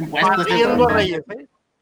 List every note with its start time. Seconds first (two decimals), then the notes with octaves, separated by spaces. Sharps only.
0.22 G#3
0.34 E6
0.51 A#5
0.64 G#3 B3 A4 B4 C5 F5
0.77 E2
0.89 F#2 D#4 D#5 G#6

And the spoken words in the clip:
barriendo a Reyes, ¿eh?